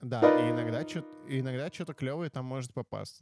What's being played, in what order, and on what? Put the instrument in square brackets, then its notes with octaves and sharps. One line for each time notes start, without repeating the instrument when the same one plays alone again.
[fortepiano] D#4 F4 A#4 B4 D5 D#5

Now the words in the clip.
Да, и иногда что-то иногда что-то клевое там может попасть.